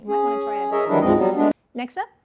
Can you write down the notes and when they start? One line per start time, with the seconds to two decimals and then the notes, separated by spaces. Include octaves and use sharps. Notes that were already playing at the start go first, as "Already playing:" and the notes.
0.08 C#4 G#4
0.72 G#4 A#4 C#5 D#5 E5
0.88 D#3 E3 F#3 G3 D4 E4
1.01 D2 G#2 F3 G#3 C4 D#5
1.17 F#3 G3 B3
1.36 G#3 A3 B3 D4